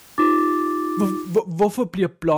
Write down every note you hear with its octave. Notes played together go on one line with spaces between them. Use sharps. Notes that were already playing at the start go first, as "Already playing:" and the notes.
D#4 F4 G4 D6 A6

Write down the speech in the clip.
Hvor, hvor, hvorfor bliver